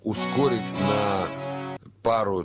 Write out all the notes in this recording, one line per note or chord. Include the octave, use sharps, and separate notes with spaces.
B2 F#3 C#4 F#4
C#3 G#3 C#4 E4
C#3 F#3 C#4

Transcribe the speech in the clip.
ускорить на пару